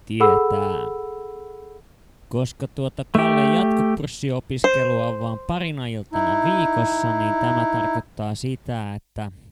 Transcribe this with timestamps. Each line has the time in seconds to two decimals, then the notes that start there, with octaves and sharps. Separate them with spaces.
0.20 G#4 A4 F#5 B5 E6
3.15 A3 G4
4.64 C5
6.13 D#4 E4